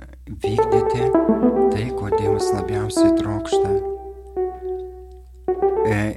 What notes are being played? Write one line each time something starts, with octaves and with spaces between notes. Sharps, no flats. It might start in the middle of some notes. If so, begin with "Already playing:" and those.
G4
A4
G4
A4
G4
E4
A3
B3
G4
A4
G4
F#4
E4
G4
F#4
F#4
G4
A4